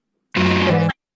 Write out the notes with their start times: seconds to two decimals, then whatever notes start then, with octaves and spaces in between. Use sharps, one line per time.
0.36 F#2 A3 F4 F#4
0.69 G#2 E3 D5